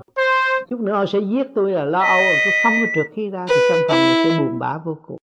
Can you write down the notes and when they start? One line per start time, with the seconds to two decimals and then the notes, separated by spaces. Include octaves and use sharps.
0.15 C5
2.01 D#5 B6
3.47 B4
3.89 E4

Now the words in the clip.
chút nữa họ sẽ giết tôi là lo âu à. cứ phóng cái trượt khí ra thì căn phòng này sẽ buồn bã vô cùng.